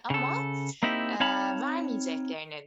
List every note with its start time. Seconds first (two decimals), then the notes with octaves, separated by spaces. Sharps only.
0.10 C#3 A4
0.83 A#3 C4 D#4 E4 G4
1.20 C4 D#4 C#5 F5 A5 B5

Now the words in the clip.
ama e, vermeyeceklerini